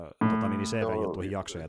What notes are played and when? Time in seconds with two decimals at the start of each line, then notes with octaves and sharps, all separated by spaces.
0.21 A2